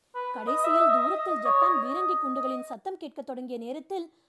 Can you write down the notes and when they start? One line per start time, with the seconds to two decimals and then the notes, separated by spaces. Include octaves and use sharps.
0.15 B4
0.48 D#5
0.64 E5
0.90 D#5
1.14 D#5
1.30 D#5
1.46 C#5
1.63 D#5
2.36 D#5